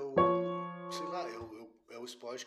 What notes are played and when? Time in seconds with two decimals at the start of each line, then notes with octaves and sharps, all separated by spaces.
0.16 F3 C#5